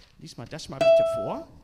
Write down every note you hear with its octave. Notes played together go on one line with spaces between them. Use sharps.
E5